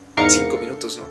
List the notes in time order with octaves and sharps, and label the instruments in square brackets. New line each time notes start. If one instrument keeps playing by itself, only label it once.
[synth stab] E2 G#2 A#4 F5 C#7